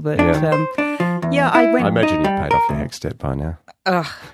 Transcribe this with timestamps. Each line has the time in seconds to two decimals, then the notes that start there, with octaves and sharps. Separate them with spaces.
0.19 D4
0.34 D#3
0.52 C5
0.78 D4
1.00 F3
1.22 E2
1.55 E4
1.79 F2
2.03 D#4
2.24 G3
2.51 A#4
2.69 D2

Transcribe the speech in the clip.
But Yeah. um, yeah, I went. I imagine you've paid off your HECS debt by now.